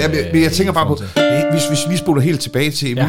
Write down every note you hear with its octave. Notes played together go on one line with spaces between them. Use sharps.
D4 F5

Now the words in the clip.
Ja, men, øh, men jeg tænker i bare på, hvis, hvis vi lige spoler helt tilbage til, Ja.